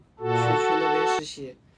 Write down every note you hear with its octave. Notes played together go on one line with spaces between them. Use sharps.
A#2 F#4 A4